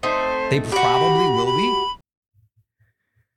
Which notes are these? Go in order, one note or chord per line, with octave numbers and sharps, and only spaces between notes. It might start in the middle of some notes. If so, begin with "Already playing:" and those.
A3 C4 D#4 C5
F#4 G4 B5
B5